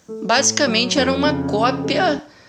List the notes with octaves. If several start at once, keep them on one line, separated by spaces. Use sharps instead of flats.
A3
A2
F#3
F2
C#3
F2
G#3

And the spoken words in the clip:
basicamente era uma cópia